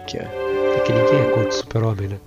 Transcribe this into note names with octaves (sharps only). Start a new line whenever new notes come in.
D4 G4 C5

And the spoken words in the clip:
Que é, É que ninguém é quanto Super-Homem, né?